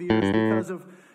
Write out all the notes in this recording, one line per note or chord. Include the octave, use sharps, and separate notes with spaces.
A2
G2
A2